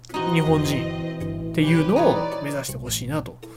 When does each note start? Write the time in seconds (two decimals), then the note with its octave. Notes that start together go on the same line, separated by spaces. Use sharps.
0.14 E3 C4 D#4 F#4 D#5
1.59 C#4 G4 B4
1.96 D#4 B4 C#5 D5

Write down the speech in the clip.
日本人っていうのを目指してほしいなと